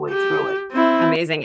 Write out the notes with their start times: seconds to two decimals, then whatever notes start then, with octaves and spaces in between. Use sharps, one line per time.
0.10 G4
0.72 C4 E4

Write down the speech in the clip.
way through it. Amazing.